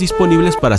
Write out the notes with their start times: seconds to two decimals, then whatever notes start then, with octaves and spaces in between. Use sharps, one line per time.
0.10 A4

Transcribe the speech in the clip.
disponibles para